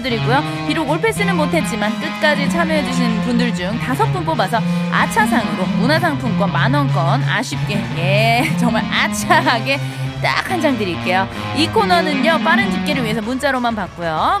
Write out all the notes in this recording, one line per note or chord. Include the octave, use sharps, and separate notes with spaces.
C#3
D#3
F3
G#3
G#3
F3
F#3
F#3
F3
D#3
C#3
D#3
F3
G#3
A#3
G#3
G#3
F#3
F3
C#3
A#2
C3
F3
C#3
C#3
D#3
A#2
D#3
C#3
D#3
F3
A#3
G#3
C3
A#2
A#2
G#2
F#3
G#3
A#3
A#3
G#3
A#3
F#3
D#3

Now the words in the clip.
드리고요. 비록 올패스는 못했지만 끝까지 참여해주신 분들 중 다섯 분 뽑아서 아차상으로 문화상품권 만원권 아쉽게, 예, 정말 아차하게 딱 한 장 드릴게요. 이 코너는요, 빠른 집계를 위해서 문자로만 받고요.